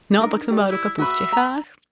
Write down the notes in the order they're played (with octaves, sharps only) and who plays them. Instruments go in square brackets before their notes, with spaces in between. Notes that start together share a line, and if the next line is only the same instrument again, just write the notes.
[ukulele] D4 D#4 A#4
G4 D5
[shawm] E4
[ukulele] F#4 B4 B5 [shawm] E5
[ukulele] A#5